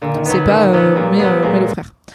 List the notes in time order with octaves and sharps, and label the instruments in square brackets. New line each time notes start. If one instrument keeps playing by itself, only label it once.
[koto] A#2 [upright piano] D3
[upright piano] D#3
[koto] F#3 B3
[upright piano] D#3
[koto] A#2 [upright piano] D#3
[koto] F#3 B3
[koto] A#2 [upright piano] G3
[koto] F#3 B3
[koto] A#2 [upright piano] G#3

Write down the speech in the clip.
C'est pas euh, on met euh, on met le frère.